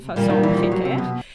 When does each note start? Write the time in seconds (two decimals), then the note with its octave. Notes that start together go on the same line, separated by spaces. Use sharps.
0.16 A#2 G3 A#3
0.30 D#3
0.43 E3
0.57 F3
0.72 F#3
0.85 C3
0.98 B2